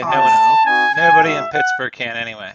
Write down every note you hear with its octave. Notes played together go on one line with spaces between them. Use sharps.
C4 F#4 A5
C4 D#4 F#4 G#5
G#5
G#3 D#4 F#4 E5
F#5